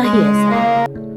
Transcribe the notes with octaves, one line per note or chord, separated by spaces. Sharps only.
G#3
A#3